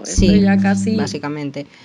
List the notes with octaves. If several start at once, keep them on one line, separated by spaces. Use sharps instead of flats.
G#2 G3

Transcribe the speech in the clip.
Esto Sí, ya casi... básicamente.